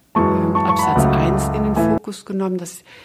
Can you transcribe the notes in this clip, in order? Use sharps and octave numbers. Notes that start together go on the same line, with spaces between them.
F#2 E3 G#3 A5 C#6
A5 C#6
A5 C#6
B5
F#5 A5
C#2 C#3 F#3 A3
A2 E3 A3 E5 G#5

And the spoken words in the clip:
äh, Absatz 1 in den Fokus genommen, dass